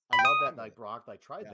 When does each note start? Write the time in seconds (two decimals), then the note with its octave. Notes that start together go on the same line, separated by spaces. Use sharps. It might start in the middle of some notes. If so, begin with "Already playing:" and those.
0.13 B5
0.19 G5
0.25 D#6